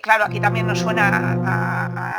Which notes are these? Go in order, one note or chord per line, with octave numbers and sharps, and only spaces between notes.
B2 F3